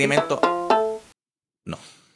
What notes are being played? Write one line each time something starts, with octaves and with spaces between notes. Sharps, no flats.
E3 E4
F3 F4
A3 A4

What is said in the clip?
impedimento? No.